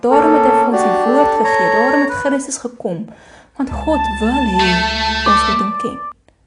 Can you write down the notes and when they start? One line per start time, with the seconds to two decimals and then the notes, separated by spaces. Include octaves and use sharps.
0.11 A#3 C#4 A4
0.72 D4 F#4 G4 D5
1.06 A4
1.44 C#5 A#5
2.09 B4
3.71 C#2 A5
4.60 A3
5.26 D5